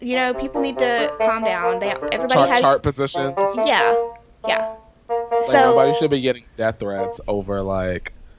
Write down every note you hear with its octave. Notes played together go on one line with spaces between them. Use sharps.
F3
C3
A#2
C3
D3
A3
A3
A#3
C3
D3
E3
F3
F3
G3
A3
A#3
A3
A#3
A#3
A#3
A#3